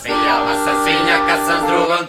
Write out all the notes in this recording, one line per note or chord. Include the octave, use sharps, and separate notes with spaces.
D4 G4 A#4 D5
D4 A4 D5 F5